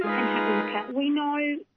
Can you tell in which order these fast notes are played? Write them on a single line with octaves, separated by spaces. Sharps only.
F4 G#3 D#4 B4 A#4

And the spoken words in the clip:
and have a look at. We know